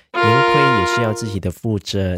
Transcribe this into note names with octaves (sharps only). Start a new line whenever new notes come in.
F4 A#4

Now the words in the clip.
盈亏也是要自己的负责。